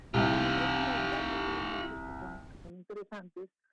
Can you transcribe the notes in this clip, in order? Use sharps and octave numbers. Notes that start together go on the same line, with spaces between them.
C2 F4 G4